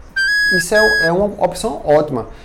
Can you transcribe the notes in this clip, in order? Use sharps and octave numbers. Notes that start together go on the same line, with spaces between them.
G6
G#6
G#6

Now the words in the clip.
Isso é, é uma opção ótima.